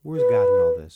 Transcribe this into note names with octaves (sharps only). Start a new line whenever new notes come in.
B4